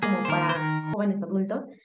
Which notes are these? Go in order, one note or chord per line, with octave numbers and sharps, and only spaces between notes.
A#3 G#4
C5
D#3 A#4
C5
D#3 A#4